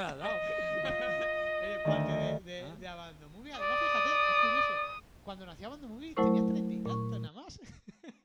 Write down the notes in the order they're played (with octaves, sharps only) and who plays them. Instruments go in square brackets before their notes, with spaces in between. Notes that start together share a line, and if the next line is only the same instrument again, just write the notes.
[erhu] D#5
[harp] F4
D2 D3 D#3
[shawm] D5 [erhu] D#6
[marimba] F#3 A3 E4 A#4 C5 C#6
A#2 C#6